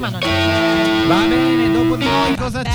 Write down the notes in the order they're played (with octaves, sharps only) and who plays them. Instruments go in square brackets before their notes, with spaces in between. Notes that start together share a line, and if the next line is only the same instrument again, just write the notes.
[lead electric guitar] E4 C#5
C#4 A#4